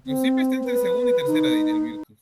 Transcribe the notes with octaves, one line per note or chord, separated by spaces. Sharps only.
C4
B4
D#4